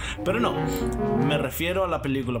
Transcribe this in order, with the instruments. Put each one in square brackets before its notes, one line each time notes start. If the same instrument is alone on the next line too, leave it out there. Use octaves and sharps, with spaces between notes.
[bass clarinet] G#2
[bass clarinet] A#2 [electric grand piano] F3
[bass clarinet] B2 [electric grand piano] C#4
[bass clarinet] D#3
[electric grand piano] B3
[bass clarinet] B2 [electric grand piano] A#3
[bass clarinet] C#3 [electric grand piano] G#3
[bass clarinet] D#3 [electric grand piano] A#3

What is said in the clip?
Pero no, me refiero a la película.